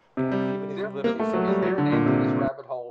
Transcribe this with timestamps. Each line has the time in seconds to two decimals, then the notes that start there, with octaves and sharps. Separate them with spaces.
0.17 C3
0.31 G3
1.04 A#3
1.19 A3
1.33 F#3
1.48 G3
1.62 F#3
1.78 D3
1.92 A#2
2.06 C3